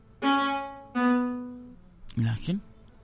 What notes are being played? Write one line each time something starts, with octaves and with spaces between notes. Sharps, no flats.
C#4
B3